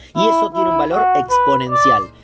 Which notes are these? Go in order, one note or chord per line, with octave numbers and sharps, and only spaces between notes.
E4
E4
F#4
B4
D5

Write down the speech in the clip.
Y eso tiene un valor exponencial.